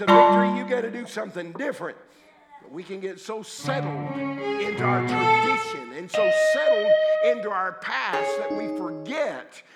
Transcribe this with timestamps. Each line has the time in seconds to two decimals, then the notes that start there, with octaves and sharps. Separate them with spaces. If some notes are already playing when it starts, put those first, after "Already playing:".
0.07 G3 F4 D5 A5 B5 C6
3.61 D3
4.04 C#4
4.41 G#4
4.76 B2
5.12 A4
6.15 D#5
8.13 G#4 C#5
8.50 D#4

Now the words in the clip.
of victory, you got to do something different. But we can get so settled into our tradition and so settled into our past that we forget